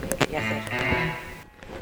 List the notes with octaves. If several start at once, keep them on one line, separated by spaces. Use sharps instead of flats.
A2
B2
C3
B2
E3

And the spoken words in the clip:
que quería hacer.